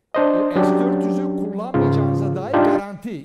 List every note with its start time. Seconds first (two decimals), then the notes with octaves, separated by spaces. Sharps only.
0.14 D4 C5 D#5
0.56 F#3 C#4 D4 G4
1.74 G#2 C#3 F4
2.54 D4 D#4 F4 G4